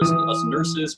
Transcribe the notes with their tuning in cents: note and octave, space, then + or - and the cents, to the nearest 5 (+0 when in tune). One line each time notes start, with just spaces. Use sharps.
E3 +0 D#6 +0